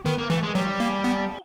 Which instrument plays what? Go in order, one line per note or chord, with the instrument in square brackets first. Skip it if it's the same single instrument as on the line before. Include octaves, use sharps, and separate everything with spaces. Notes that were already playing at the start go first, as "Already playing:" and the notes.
[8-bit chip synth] D#3 [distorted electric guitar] B3
[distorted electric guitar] A#3
[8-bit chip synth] E3 [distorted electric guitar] A3
[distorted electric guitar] G#3
[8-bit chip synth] F#3 [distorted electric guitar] G3
[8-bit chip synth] A#3
B3